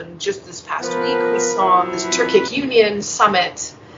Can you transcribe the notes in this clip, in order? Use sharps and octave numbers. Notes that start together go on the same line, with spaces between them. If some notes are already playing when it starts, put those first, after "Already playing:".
F3 B3 A#4 B4
F3 F#3 E4
C4 B4